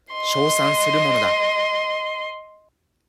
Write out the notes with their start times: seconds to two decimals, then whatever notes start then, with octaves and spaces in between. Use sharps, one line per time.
0.13 D#5 C6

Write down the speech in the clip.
称賛するものだ。